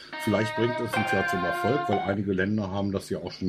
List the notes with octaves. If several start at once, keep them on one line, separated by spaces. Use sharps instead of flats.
D#4
F4 C5 G5
G6
F#5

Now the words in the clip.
Vielleicht bringt es uns ja zum Erfolg, weil einige Länder haben das ja auch schon